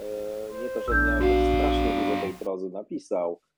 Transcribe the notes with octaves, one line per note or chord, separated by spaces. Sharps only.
C5
A#1 B3 D4 E6 G6
F#2 F#4 F5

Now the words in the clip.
Nie to, żebym ja jakoś strasznie dużo tej prozy napisał,